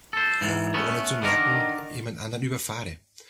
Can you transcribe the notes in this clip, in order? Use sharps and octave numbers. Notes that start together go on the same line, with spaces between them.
A4 C5
G#2 E3
A3 B3 C#4
D3 D#3 D4 A#4